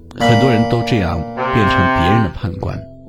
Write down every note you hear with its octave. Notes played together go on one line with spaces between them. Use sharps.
A#2 B5
C3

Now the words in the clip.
很多人都这样。变成别人的判官，